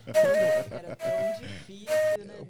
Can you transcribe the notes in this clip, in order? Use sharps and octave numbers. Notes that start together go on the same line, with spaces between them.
D#5
C#5
D#5
E5
D#5